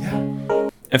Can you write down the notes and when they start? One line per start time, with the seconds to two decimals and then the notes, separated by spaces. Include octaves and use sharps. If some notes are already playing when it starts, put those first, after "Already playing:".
Already playing: C#3 G#3 C#4
0.11 C#3 G#3 C#4
0.50 G#3 C#4 A#4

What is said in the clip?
Ja. En